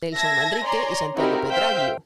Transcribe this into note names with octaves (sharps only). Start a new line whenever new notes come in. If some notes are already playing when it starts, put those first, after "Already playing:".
E5 A5 G#6 A#6
C#5 D5 G#5 A#5 C6
C4 D#4 E4 F#4 G4 A#4
C5 E5 F5 G5 G6 B6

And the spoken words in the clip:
Nelson Manrique y Santiago Petraglio.